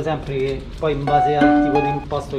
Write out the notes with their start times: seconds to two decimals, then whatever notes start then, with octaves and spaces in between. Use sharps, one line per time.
1.07 F#5
1.41 D4
1.75 G#5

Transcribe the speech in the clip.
sempre che poi in base al tipo di impasto